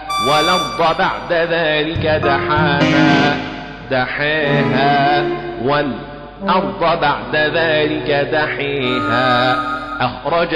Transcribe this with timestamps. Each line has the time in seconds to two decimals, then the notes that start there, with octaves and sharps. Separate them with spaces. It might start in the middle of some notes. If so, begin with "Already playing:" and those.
0.10 D6
1.95 G2 C3 F3
2.23 F4 D#6
2.56 G#2 E3 F3
2.81 D#3 C4 D#4
3.07 G3 A#3
4.39 D3 A#3 B3 C#4 E4 G#4
5.03 F4
6.39 G3
7.23 B2
8.82 D4 D#6 F6